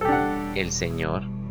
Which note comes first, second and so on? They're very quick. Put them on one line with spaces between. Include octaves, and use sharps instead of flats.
A4 G4 D4 F#5